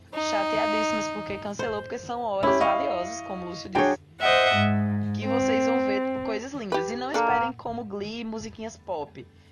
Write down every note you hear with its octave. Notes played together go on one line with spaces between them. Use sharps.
D#4
C5
C#4 E4 G4
D#5 F5 C#6
F#3 D4 G#4 C#5 G5
C5 D#5 E5 F#5
G#2
C4
G4 B4
A#3 D4 A4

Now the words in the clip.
chateadíssimas porque cancelou, porque são horas valiosas, como o Lúcio disse. Que vocês vão ver, tipo, coisas lindas. E não esperem como Glee musiquinhas pop.